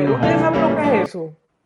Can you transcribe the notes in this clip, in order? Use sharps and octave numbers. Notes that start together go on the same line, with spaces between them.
C3
E3 A3 D4 F4
E3
G3 A#3 C#4 E4
A2
F3 A3 D4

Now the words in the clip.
Bueno. ¿Ustedes saben lo que es eso?